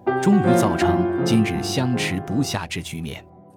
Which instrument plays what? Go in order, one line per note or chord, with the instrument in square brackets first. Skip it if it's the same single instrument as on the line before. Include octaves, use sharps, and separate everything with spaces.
[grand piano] C3 [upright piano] G4
[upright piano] F#4
[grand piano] F3 A#3 C#4 F4
[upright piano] E4
[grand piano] F#2 [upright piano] F4
[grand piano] C#3 F3 A3
G2
D#3 G#3 C4
E3